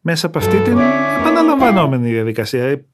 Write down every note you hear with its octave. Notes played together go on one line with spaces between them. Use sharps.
G2 B2 F#3 A4
D3 C#4 E4 C#5 D5 E5 D6
A#3 B3 D#4
A2 E4 F4 G4 F5